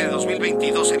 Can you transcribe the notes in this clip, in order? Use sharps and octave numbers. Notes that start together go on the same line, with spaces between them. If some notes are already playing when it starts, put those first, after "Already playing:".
Already playing: G#2 F#3 A#3 D#4 F#4
A#2 G#3 C4 F4 G#4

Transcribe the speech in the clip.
de 2022 en